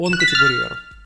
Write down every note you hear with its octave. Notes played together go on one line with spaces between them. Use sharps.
E7
F#6
B6
A6
F6